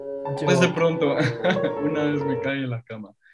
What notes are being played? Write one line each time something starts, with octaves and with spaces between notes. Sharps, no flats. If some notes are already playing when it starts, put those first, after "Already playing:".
Already playing: C#3
A5
G5
A5
E3
E3
A#2
A2
A#2 C#5
A#4
A4
A4
C#3 A#4